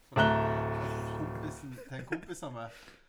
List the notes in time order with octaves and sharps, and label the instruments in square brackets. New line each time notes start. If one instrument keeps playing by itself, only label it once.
[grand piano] D1 A3 E5 A#5 F#6 G7